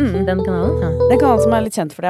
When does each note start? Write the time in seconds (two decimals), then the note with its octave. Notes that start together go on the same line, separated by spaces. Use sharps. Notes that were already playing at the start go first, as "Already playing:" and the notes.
Already playing: E2 B2
0.14 G4
0.39 A4
0.63 E2 B2 B4
1.00 B4
1.13 A4
1.25 B4
1.37 B2 D5